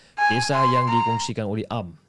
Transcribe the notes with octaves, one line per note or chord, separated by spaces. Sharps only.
G#5
C6
A#5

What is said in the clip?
Kisah yang dikongsikan oleh Am.